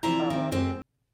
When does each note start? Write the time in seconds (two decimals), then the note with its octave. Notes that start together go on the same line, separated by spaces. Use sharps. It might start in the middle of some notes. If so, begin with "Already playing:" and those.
0.03 C3 E3 F3 E4 D5 A#5
0.30 D#3 C4
0.52 F#2 G#3 C4